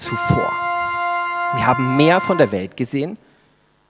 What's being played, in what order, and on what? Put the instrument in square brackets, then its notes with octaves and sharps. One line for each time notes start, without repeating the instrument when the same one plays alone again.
[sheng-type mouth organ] F4 F5